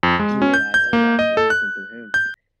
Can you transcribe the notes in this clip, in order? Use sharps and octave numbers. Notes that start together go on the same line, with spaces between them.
F2
G#3
C#4
G6
G6
A#3
D#5
A4
F#6
G6